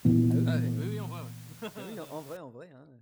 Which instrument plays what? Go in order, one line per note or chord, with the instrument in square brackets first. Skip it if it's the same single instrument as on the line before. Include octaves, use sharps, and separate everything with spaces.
[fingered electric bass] A#2 E3 B3